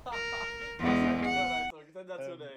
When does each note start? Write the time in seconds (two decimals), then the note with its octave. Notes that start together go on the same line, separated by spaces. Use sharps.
0.13 A#4
0.79 E2 G#3
1.25 F#5